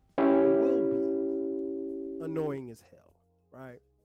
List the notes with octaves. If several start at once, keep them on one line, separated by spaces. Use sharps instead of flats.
C#4 E4 G4